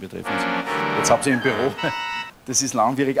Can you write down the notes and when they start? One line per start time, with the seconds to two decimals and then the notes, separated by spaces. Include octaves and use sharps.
0.24 F3 F#3 A#3 C#4 D4
0.64 D3 E3 F#3 G3 A3 A#4
1.41 F#2 G#3 G6
1.77 F#5 A#5 B5 E6